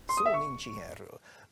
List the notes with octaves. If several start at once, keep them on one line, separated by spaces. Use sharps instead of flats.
C6
D#6
E5
C#6